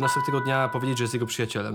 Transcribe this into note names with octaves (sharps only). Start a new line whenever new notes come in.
B5 F#6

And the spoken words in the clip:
następnego dnia powiedzieć, że jest jego przyjacielem.